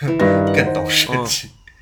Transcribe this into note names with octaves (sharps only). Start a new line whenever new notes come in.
E3
G2 D#3 B4 A#6
F#5
C5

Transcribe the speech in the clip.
更懂设计，